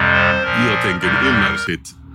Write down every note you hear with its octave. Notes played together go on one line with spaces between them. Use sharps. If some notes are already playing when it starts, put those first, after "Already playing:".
Already playing: F2 C3 G3
C5
A#2 F3 A#4
E2 C3 G3 A#4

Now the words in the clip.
jotenkin ymmärsit,